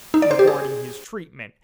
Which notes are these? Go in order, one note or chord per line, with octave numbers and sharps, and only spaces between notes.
D#4
D5
C5
G4
G#4